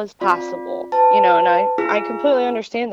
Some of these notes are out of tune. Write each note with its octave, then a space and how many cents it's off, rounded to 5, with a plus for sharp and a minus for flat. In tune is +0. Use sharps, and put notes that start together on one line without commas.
C4 +15 F4 +20 D5 +0
B4 +35 A5 +10
F4 -30 G#4 +0 E6 +45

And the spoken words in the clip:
as possible. You know, and I, I completely understand